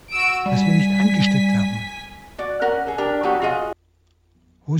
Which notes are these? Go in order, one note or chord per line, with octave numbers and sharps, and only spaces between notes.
F#4 E6 D7
G3 G#5 B6
F#4 D5
C#4 A#4 F#5
G#4 A4
D4 G4 A#4
F#3 B3 F#4 G4
F4 F#4 G#4 D#5